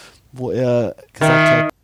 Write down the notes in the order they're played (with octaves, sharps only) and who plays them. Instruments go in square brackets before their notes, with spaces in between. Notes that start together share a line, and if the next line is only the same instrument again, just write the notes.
[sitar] D#3 [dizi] E5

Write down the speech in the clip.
wo er gesagt hat,